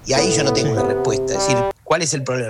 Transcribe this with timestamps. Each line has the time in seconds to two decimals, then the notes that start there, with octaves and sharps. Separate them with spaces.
0.15 A2 B3
0.45 B3
0.75 C3 B3
1.35 G3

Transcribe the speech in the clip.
Y ahí yo no tengo Sí. una respuesta. Es decir, ¿cuál es el problema?